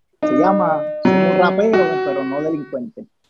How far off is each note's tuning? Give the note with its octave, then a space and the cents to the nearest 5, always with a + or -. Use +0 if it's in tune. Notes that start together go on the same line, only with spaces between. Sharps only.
D#4 -45
F#3 +35
F#4 +25